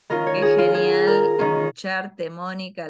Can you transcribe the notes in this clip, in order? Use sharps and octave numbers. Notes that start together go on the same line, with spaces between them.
D#3 C#4 F4 A#4
C#5
G#4
F4
G#4
A#4
D#3 C#4 F4